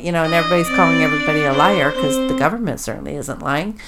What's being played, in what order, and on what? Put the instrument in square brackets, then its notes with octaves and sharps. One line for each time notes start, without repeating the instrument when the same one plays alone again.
[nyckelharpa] D4 [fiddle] D#5
[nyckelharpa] C4 [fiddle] D5
[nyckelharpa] D4
[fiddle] C5
[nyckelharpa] C4 [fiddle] C5